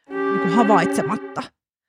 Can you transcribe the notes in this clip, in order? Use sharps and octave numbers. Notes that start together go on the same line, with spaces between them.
C#4 G4